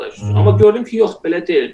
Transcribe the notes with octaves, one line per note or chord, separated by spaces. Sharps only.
G#2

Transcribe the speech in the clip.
Amma gördüm ki, yox, belə deyil.